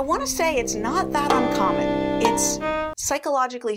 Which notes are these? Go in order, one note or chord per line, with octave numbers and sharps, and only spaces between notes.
C4
C2
D#3 E3 D4
A#4
D#4